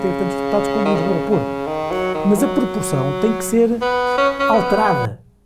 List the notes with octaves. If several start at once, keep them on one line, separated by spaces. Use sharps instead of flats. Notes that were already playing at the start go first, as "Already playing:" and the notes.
Already playing: C#3
D#3
C#3
C#3
D#3
F#3
D#3
F#3
B3
C#4
C#4
B3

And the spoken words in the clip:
ter tantos deputados como Lisboa ou Porto. Mas a proporção tem que ser alterada.